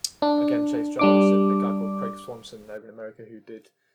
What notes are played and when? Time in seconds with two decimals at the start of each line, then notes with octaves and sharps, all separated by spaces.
0.22 D4
0.99 G3 D4 D6